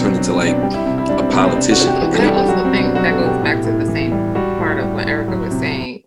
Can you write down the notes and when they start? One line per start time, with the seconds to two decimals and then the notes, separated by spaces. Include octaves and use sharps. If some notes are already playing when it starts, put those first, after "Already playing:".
Already playing: B2 F#3 C4 D4
0.16 F#3
0.32 C4
0.40 B2
0.47 D4
0.63 G3 G4
0.74 E4
0.85 C3
0.98 E4
1.09 G3 D4
1.21 C4
1.32 C3 B3
1.44 C4
1.56 C3 D4
1.71 F#4
1.79 C3
1.87 G4
2.02 E3 G4
2.14 A4
2.26 G3 G4
2.37 G4
2.48 F#3 F#4
2.65 C4
2.73 B2
2.80 D4
2.95 F#3 F#4
3.10 A4
3.19 B2
3.26 G4
3.42 A2
3.64 A2
3.88 E3
4.12 G3
4.35 G3 F#4
4.58 A2
4.82 G3
5.05 A2
5.28 F#3
5.51 C3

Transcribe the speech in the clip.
turn into like a politician. But And I also think that goes back to the same part of what Erica was saying.